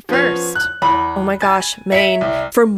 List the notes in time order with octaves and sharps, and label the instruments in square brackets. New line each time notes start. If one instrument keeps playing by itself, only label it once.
[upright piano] F3 B3 C#4
F#6
[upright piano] E2 [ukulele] B5
[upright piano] G#5 A6
[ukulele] E5 [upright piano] B6 C#7
[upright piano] C2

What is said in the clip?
first. Oh my gosh, Maine. From